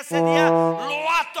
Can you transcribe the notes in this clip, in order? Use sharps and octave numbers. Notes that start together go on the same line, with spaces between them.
E3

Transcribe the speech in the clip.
asediar, lo ato